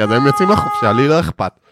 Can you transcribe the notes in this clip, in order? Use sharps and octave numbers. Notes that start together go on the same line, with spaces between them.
G#4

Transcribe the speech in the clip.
הזה, הם יוצאים לחופשה, לי לא אכפת.